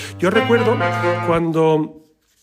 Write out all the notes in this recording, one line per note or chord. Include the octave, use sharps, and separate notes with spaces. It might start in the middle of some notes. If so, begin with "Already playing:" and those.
Already playing: G2
A2 C4
B3
F3
F3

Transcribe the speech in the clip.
Yo recuerdo cuando